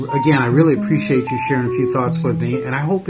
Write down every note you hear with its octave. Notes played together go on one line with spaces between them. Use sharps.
A#5
D#3
G#3
A4
A5
F#4
E3
A4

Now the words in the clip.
again, I really appreciate you sharing a few thoughts with me, and I hope